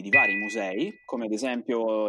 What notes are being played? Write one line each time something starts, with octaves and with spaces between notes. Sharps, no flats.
B6 D#7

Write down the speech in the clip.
di vari musei, come ad esempio